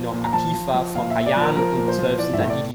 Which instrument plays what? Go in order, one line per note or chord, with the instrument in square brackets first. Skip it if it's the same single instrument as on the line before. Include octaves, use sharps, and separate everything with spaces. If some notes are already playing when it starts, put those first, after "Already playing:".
Already playing: [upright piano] F3
A#2
A#5
F3 A5
F3
F3
A#2 F5
E5
A#2
D5
F3
A#4
F3 A#4
A#2
C5
F3
E3 D5
E5
A2
D5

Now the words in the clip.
noch aktiv war vor ein paar Jahren und 12 sind mhm. dann die, die